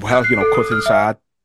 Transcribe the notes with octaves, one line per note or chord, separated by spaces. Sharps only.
F#6
C7
A4
D#6
F6
E5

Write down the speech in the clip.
well. You know, cut inside,